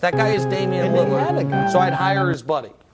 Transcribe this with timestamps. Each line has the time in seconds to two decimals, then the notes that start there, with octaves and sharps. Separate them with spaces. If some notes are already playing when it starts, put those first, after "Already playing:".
0.13 C3 G#4
0.37 C3
0.59 C3
0.83 G3
1.07 C#3
1.29 C#3
1.52 G3 G5
1.75 C#3
1.88 G5
2.00 C#3
2.16 G5